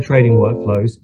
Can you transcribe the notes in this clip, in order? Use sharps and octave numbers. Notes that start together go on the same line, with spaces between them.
A#2 A3 C4 A#4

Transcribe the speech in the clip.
trading workflows